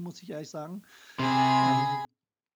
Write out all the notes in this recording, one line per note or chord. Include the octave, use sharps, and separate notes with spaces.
C3 G#4 B5